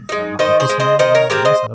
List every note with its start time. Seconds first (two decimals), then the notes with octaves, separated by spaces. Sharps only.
0.09 G#3 D#4
0.39 D#3 C5 D#5
0.60 G#4 C5
0.69 G#3 C4
0.80 C5 D#5
0.99 D#3 C5 D#5
1.15 A#4 C#5
1.30 G#3 C4 G4 A#4
1.45 C5 D#5